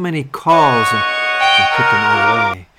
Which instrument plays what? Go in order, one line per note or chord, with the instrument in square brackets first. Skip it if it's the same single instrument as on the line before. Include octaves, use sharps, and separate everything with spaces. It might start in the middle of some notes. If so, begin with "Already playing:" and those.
[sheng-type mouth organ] C#5 D#5 F#5 [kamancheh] C#6
[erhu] G5
A#4
[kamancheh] F4 D6